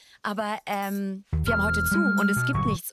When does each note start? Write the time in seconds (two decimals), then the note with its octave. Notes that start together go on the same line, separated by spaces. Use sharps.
1.32 D#2
1.47 E1 F6
1.91 G3 G#3
2.36 B2
2.54 G1 A#2 F#3 C#6